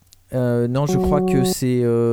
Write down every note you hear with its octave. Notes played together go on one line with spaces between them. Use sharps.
F#3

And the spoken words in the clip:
Non, je crois que c'est